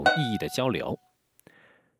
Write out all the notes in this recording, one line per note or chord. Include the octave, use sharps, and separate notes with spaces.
F#5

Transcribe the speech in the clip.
有意义的交流。